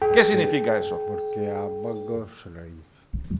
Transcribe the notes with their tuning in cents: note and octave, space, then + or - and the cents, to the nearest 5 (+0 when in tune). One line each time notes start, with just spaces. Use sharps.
G#4 +40 G5 -10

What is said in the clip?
¿Qué significa eso? Porque a Paco se lo hice.